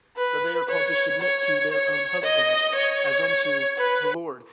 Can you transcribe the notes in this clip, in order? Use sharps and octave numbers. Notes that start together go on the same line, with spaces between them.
B4
C#5
C#5
C#5
D#5
C#5
B4